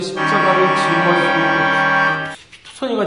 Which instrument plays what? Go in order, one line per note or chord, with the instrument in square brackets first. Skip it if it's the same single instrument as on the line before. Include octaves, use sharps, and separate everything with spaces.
[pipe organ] D#3 G3 C#4 G5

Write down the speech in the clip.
십자가를 짊어지고 투성이가